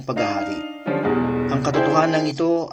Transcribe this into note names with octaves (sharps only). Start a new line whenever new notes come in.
D4 D#4 D#5 F5
D3 F3 G3 C#4 D4 F4
B1 E2 B2 G3 G#3
D4 E4 G#4 C5 E5 G5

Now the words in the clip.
paghahari. Ang katotohanan ito